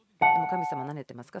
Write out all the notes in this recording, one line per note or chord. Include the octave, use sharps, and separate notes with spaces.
F#5 A5